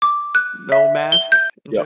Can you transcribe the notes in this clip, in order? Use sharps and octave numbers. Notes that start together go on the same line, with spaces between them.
D6
F#6
E5
G7
G6